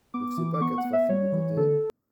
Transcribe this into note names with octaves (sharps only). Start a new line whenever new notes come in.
B3 D6
E3
D6
B3 C#6
F#5
B3
E5
G3 C#5
E3
D3 A4